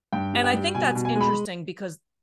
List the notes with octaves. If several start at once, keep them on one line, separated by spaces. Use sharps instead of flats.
G2 G5
G3
G5
G3
B2 G#5
B2
G#5
G#3
B5